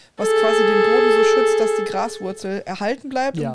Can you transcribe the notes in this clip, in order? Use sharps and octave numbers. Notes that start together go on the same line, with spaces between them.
G#4 A4